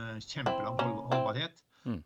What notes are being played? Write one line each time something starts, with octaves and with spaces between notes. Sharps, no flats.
C4 E4
A#3 C#4
C4 E4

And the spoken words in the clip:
kjempelang hold holdbarhet, mm.